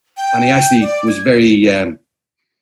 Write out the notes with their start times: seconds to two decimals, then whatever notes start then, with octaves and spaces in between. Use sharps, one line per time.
0.17 G5
0.81 D5
1.08 G#6